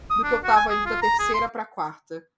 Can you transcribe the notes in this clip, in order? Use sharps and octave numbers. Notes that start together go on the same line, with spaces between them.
D#6
D4
F#4
G#5
G#4
F4
A#5
G#4
C6